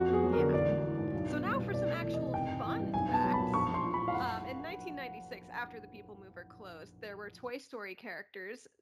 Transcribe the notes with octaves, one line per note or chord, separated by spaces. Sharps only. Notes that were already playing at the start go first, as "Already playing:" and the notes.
Already playing: F2 F#4
B3
G#4
F#3
A#4
D3
A1 D5
G#3
E3
G#2
B1
B3
G3
B2
C2 D5
A3
D5
E3
C3 D#5
G#1 G5
G#1
E3
G2
B1 G#5
B3 A5
F#3
B5
A#2
A#1 C#6
A#1
C6
F3
B5
A2
F5
F#1 F#5